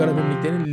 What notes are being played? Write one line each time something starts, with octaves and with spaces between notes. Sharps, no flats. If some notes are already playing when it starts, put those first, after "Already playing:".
Already playing: C3 F3 C4
C3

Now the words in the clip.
Arap Emirlikleri'nin